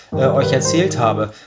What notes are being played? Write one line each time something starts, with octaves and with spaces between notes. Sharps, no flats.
G#2 D#3 G3
B4
C5